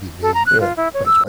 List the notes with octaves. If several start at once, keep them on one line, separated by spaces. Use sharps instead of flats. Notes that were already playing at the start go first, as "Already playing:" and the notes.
A4
A#5
F#6
F4
E4
C#5
E6